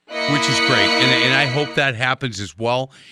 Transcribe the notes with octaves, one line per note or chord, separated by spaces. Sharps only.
A#3 E4 D#5 F#6 B6 C#7